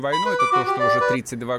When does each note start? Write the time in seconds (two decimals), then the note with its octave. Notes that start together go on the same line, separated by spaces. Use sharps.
0.13 B5
0.26 B4
0.39 D6
0.52 F#4
0.67 G4
0.79 D5
1.01 B4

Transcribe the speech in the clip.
войну. Это то, что уже 32